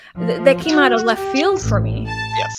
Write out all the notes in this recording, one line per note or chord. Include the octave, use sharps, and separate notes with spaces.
F3
F#4
G4
A1
A5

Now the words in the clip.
Th- that came out of left field for me, Yes.